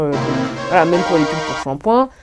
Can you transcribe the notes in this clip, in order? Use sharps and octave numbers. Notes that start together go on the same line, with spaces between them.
A2 C3 D#3 A#3 C4 E4
C5 C#5
D#4 A#4 F5 G5 B5 C#6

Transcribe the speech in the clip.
euh, donc voilà même pour les pubs pour shampoing.